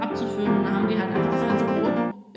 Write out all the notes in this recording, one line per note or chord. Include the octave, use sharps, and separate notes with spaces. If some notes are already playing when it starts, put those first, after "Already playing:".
Already playing: D4
F2 C3 G3
E2 C3 F3 A#3
A2 F3
E2 E3 G3 C4
A#3
C4
A#3
A2 E3 G3 C4
A#3
C4
E4
A#2 F3 D4
A#3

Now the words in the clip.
abzufüllen und dann haben die halt einfach das ganze Produkt